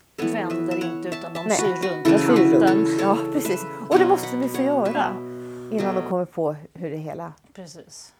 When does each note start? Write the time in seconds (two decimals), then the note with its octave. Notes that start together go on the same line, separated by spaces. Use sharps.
0.18 E3 B3 A4 C#5
0.50 B4 E5
0.71 E5
0.81 C#5 F#5
1.12 E5 A5
1.35 E5 A5
1.58 F#4 B4
1.82 F#4 B4
2.05 C#3 E3 A3 C#4 E4 A4
2.36 F#4 B4
2.67 A4 C#5
2.98 A4 C#5
3.45 B4 E5
3.91 B2 F#3 B3 C#5 F#5
4.23 F#5 B5
4.54 C#5 F#5
4.85 B4 E5
5.78 B2 F#3 A3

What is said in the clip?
vänder inte utan de Nej, syr runt De syr kanten. runt. Ja, precis. Och det måste de ju få göra Ja. Innan de kommer på hur det hela, Precis.